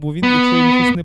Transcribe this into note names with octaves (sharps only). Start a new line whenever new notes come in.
B3